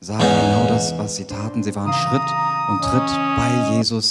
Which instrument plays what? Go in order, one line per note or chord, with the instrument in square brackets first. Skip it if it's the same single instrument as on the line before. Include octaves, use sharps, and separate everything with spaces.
[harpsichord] E2 G#2 C#4 D#4
[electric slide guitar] D4 C5
[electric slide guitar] C#3 E3 F5 [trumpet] A#5 [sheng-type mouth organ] D#6
[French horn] C#4 [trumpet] D#5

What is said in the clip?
sagt genau das, was sie taten. Sie waren Schritt und Tritt bei Jesus.